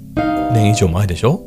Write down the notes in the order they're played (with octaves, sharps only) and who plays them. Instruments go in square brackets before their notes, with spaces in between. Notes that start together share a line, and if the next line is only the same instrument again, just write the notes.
[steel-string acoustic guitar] D#4 F5